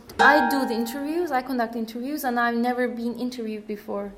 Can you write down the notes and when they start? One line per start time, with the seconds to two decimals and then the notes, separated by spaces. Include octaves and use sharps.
0.19 A#4 G5 G#5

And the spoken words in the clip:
I do the interviews, I conduct interviews, and I've never been interviewed before.